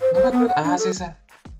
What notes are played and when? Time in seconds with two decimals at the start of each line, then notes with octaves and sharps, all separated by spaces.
0.01 C5
0.14 C5
0.32 B3
0.48 F#5
0.63 D4
0.79 A4